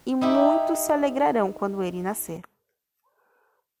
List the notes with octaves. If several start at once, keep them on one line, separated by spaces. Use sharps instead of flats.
D#4 E4 G4